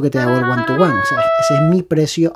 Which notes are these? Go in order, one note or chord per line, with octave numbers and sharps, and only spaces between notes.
D4
E4
F#4
E4
E4
G#4
C#5
E5